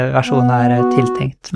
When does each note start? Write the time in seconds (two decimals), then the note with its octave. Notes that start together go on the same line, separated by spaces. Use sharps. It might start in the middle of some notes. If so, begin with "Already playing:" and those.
0.24 B3
0.78 F#4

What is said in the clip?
versjon er tiltenkt.